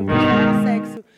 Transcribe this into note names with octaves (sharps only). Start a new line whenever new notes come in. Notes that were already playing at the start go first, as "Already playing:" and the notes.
Already playing: G2
B2 D#3
G#3